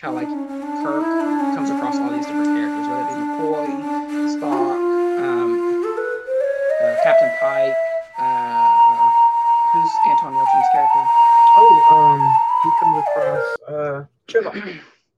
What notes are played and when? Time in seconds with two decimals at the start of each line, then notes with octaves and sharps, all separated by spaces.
0.04 D#4
0.19 D4
0.33 C#4
0.47 C#4
0.62 D4
0.81 D#4
1.01 E4
1.20 D4
1.40 C#4
1.58 C#4
1.78 D4
1.92 C#4
2.07 D4
2.21 D4
3.52 D4
3.66 C#4
3.81 D4
4.09 D4
4.38 D4
4.53 F#4
4.57 F4
5.84 A4
5.97 B4
6.27 C5
6.41 D5
6.44 C#5
6.70 D#5
6.99 F5
7.03 E5
8.15 A#5
9.31 A#5
9.88 A5
10.02 A#5
10.33 A#5
10.46 G5
10.61 F#5
10.76 A5
10.90 A#5
11.04 A#5
12.20 A5
12.35 A#5
12.49 B5
12.63 A#5
12.78 A5
12.93 G#5
13.07 D5
13.22 C5
13.36 A#4